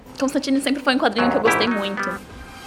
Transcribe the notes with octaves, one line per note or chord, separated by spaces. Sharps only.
D#2 G#2 F#3
A#1 G#2 C#3 E3 E4 G4
F#3 D#4
G3 B3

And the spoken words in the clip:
Constantine sempre foi um quadrinho que eu gostei muito.